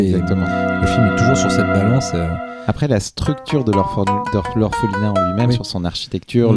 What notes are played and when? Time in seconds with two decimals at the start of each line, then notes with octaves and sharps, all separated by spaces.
0.17 F#2 B3 E5 F5
3.26 C4
3.50 D#3
3.73 G3
4.07 B3
4.26 B4
4.45 B3
4.72 A#4
4.93 B4
5.16 E5
5.40 D#4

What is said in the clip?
Et Exactement. le film est toujours sur cette balance. euh, Après, la structure de l'orphelinat en lui-même, Oui. sur son architecture, Mm.